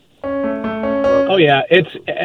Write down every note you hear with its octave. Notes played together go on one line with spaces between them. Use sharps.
C#4
A3
A3
C#4
C#4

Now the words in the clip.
Well, oh yeah, it's